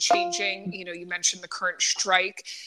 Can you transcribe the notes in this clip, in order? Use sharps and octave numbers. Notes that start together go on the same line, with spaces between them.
F4 F5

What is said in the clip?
changing. You know, you mentioned the current strike.